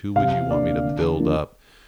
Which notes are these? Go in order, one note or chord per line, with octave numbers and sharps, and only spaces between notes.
C3 F5
A#3 D4 D5
D3
F3 A#3 D4